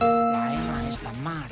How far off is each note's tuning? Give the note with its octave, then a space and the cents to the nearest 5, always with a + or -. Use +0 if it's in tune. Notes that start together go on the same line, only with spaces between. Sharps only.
A#3 +0 F5 +0 E6 +0